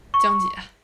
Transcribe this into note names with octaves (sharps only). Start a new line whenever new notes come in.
C#6